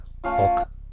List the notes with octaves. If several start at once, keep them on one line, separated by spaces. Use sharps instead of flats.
A3 C#4 F4 F5